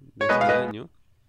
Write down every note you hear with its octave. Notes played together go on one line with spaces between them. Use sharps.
C#5
B2 G#3 B3 B4 D#5
F5
B4 D#5